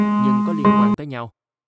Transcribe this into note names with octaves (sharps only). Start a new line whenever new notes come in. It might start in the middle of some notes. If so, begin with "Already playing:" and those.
Already playing: G#3
G#3